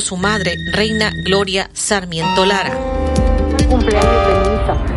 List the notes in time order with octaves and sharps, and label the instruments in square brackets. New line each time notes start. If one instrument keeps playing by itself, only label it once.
[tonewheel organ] E2 A#6
[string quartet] F#3 A#5 E6
E2 C4
G4 G#4 D5 F5